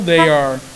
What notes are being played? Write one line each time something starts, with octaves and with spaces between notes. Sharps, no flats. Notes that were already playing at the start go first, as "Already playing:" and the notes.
E4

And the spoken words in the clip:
They are